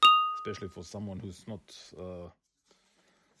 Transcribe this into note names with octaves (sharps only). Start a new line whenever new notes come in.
D#6 F7